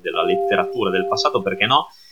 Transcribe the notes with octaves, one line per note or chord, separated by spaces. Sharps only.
G4 F5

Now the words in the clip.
della letteratura del passato, perché no?